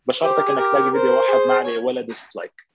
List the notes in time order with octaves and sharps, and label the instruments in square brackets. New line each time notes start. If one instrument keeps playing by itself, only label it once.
[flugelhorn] G4 [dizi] C5
[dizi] A#4
G#4
[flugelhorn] G4 [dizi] A#4
[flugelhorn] A#4 [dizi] C5
[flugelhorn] G#4
[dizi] C#5